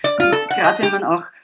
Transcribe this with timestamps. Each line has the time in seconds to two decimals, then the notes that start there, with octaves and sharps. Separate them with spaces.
0.04 D5
0.20 F4
0.32 A4
0.50 F#5
0.64 D#5
0.83 G4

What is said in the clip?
Und gerade wenn man auch